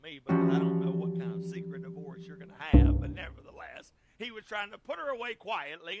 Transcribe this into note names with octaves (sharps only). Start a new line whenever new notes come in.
E3 F3 G3 C#4 F#4
C2 G2